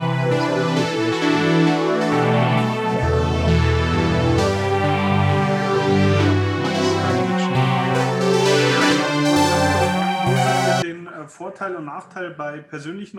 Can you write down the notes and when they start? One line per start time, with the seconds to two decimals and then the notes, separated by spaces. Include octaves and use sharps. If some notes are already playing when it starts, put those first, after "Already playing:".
Already playing: C3 E3 B4
0.31 D4
0.76 E3 A4
1.12 F#4
1.21 D4 E4
1.67 A3 F#4
2.01 A4
2.12 B2 G4
2.57 B2 A4
3.02 E2
3.48 E3
3.93 G2
4.38 G3 G4
4.84 D3
5.29 D3
5.74 G2
6.19 E3 F#4
6.64 C4 F#4
6.74 E4
6.84 F#4
7.09 F#3 F#4
7.55 C3 G4
7.95 B4
8.00 F#3 A4
8.21 G4
8.33 A4
8.45 D4 B4
8.81 D5
8.90 D3 C5
9.25 G5
9.36 F#2 A5
9.81 F#3 G5
10.26 C3 G5
10.36 F#5
10.46 E5
10.55 F#5